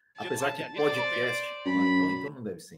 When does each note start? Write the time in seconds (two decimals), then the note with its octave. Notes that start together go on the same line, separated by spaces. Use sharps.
0.16 A5
0.74 C5 D5
1.65 F#2 B5